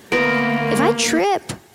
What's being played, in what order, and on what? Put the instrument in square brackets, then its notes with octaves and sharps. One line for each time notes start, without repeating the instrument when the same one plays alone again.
[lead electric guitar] D2 [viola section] A#3 [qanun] B3 A#4 [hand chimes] A#6 D7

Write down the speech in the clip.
if I trip